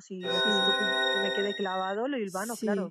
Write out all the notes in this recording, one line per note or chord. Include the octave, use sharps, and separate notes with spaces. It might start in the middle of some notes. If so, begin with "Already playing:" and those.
C3 B4 A#6